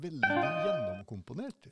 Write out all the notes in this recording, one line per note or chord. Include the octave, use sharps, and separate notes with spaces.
G5
D4
F4
D#5